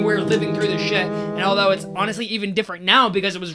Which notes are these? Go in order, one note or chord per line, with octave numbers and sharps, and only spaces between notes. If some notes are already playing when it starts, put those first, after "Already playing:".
Already playing: E3 G3 G#3
D#3
A#3
G#3
G3
E3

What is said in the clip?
we're living through this shit, and although it's honestly even different now because it was